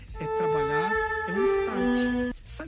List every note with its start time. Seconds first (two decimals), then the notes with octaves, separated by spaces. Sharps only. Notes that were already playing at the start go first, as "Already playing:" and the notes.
0.19 A4
1.34 G4
1.72 B3